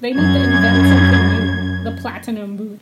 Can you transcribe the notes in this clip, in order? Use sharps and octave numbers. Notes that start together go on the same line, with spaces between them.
F#2 G#6